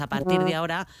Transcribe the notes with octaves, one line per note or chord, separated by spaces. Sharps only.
G#3
C#3
F#3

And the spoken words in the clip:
A partir de ahora